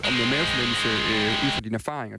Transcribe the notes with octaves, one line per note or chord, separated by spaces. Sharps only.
G#3 C4